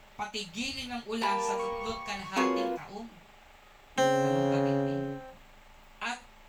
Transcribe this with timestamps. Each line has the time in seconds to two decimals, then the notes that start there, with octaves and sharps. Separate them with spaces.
1.22 A#3 G4 A#4 B4 A5 B5
1.59 C#6
2.36 A#3 C4 F4 F#4 G#4 B4 C#5
3.98 C#3 C4